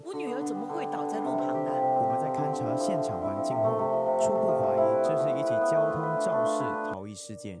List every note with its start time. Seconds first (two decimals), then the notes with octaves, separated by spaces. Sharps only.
0.13 D3
0.27 B3
0.41 D3
0.55 G3
0.69 D3
0.83 B3
0.97 D3
1.12 G3
1.25 C3
1.39 C4
1.54 G4
1.67 F3
1.82 C3
1.96 C4
2.10 G4
2.25 F3
2.37 D3
2.52 C4
2.67 E4
2.80 F3
2.94 D3
3.09 C4
3.22 E4
3.36 F3
3.50 C3
3.64 A3
3.79 C3
3.93 F3
4.06 C3
4.20 A3
4.35 C3
4.48 F3
4.63 F3
4.77 E4
4.90 B4
5.05 B3
5.20 F3
5.33 E4
5.47 B4
5.61 B3
5.75 A3
5.90 F4
6.03 B4
6.17 D4
6.32 A3
6.46 F4
6.60 B4
6.74 D4